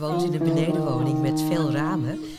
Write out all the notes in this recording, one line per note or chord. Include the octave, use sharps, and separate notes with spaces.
F3
E3
D#3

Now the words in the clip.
woont in een benedenwoning met veel ramen.